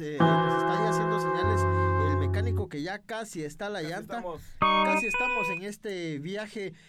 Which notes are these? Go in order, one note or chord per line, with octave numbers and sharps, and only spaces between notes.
E3 F#4 C5
F#2
G3 D#4 C#6 D#6
D#7
B4